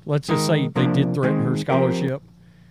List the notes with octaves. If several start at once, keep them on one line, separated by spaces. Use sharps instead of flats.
D#3 G#3 D#4 A#4
C3 F3 A#3 D4
D#3 G#3 C4
F3 C4 G4 A#4